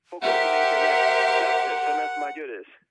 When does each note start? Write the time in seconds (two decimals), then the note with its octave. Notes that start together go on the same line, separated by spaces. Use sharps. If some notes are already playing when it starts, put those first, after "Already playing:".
0.22 G4 A#4 C5 E5 F#5